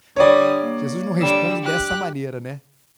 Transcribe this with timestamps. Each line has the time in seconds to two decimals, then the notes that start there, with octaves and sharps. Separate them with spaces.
0.16 D3 G3 C#5 D5 D#6
0.61 A#3
1.21 D3 G3 E6
1.63 G4 F#6